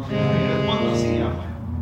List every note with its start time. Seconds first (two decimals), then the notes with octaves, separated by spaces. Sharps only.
0.11 C3 G#3
0.80 A#2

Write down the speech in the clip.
O sea, eres potro, sí, ah, bueno, ¿no?